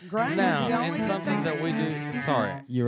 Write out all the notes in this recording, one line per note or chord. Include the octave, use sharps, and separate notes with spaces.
E3
F#3
G#3 B3
E3 B3
E3 A3
D3 G#3
E3
D3 A3
D3
C#3 B3
C#4
B3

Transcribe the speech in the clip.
Grunge now, is the only and good something thing that, we come- do. Sorry, You're